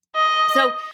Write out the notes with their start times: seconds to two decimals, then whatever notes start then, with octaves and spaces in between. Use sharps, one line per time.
0.16 D#5